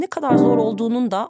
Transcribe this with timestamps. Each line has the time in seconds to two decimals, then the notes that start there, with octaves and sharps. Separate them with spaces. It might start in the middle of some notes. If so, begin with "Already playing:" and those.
0.30 C3 D#3 G3 B3 D4
0.45 D4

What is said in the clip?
ne kadar zor olduğunun da